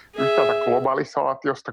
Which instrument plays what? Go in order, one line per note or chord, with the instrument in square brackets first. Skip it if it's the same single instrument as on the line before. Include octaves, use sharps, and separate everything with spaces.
[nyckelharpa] G#4 E5